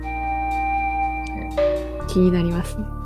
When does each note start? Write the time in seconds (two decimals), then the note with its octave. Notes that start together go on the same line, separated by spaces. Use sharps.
0.03 G5
1.58 F#4 D5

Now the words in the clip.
気になりますね。